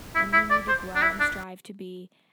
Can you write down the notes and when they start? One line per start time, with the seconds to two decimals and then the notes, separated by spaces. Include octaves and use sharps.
0.15 E4
0.33 E4
0.51 D5
0.68 C5
0.96 D4
1.02 E4
1.20 D4